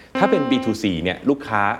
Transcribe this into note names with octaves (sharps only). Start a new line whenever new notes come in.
C4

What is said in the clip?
ถ้าเป็น B2C เนี่ยลูกค้า